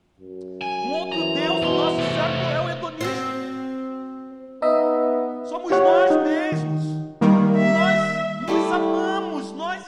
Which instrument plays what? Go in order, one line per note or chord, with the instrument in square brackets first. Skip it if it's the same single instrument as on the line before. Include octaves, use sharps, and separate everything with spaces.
[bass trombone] F#2
[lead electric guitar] G#5
[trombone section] E3 E4 C5 [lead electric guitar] A#5
[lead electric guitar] G2 C6 [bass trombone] B2
[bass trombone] A2 [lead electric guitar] C3 A3
[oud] C4 F#4 C5
[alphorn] B3 [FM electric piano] D#4 D#5 E5
[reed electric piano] F4 G4 C#5 F#5
D#4
D#3
[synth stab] D#3 G3 A#3
[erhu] E5
[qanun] G3 A3 E4 G4